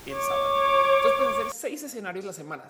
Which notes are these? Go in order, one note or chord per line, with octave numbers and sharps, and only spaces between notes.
C#5 D6